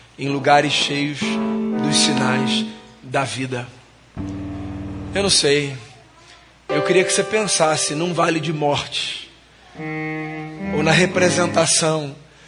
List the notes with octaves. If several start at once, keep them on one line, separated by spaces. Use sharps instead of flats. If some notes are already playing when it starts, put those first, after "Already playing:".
D#2 A2 E3
A2 C#3 A3 E4 G4 A4
B3 D#4
D#1 G2 D4
G4 C5 D5
D#3
E2 G3
G#2 C#3